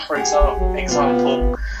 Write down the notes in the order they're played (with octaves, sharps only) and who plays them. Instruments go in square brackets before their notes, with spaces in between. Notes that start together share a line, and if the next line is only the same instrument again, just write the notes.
[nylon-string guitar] G4 G#4 F#5
[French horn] F#3
[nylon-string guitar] C3 F4 [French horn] B3